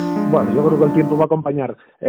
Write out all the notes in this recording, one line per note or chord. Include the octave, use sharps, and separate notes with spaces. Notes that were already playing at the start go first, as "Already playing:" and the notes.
Already playing: F3 D4
G#3
G2
F3
D4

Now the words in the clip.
Bueno, yo creo que el tiempo va a acompañar.